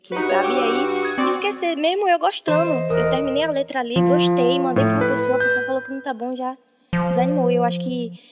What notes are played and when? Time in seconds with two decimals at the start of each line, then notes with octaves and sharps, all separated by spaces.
0.12 G2 D#4 F#4 B4
0.29 C#5
0.43 G5 D6 E6
1.03 D#6 G#6
1.18 C4 F#4 D5
2.48 E3 C5
2.67 D#5
2.90 E1 A#4 D#6 F#6
3.96 F3
4.76 A2
5.01 B4
5.40 G6
6.93 F3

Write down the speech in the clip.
que, sabe? E aí, esquecer, mesmo eu gostando, eu terminei a letra ali, gostei, mandei pra uma pessoa, a pessoa falou que não tá bom, já desanimou. Eu acho que,